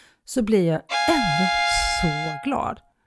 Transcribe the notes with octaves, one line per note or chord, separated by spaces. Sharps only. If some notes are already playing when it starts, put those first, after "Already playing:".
F5 G#5